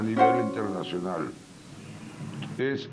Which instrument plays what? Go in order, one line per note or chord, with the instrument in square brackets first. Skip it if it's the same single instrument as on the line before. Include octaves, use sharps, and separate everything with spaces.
[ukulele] C#4 F#4 C5 F#5